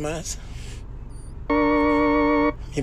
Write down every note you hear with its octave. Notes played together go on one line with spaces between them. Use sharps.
D4 A#4 C#6